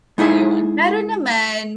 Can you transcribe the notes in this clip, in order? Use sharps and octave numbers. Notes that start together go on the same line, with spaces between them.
G#3 D#4 E4 G#4 E5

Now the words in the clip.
Ewan. Meron naman.